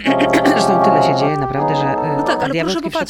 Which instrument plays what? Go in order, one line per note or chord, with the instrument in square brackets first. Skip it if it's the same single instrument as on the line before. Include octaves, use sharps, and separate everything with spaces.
[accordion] C3 F3 G#3 C#4
G4
F#4
G4
F#3 B3 D#4 G#4
A4
D5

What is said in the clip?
Zresztą tyle się dzieje naprawdę, że. y, No tak, ale proszę diabelski przykład.